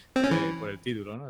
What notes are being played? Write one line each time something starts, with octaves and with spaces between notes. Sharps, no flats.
C4
C#4
E3